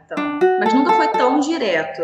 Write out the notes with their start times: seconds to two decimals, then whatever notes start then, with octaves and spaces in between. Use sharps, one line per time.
0.17 D4
0.41 F#4
0.66 A4
0.89 A4
1.14 A4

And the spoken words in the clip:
Então, mas nunca foi tão direto.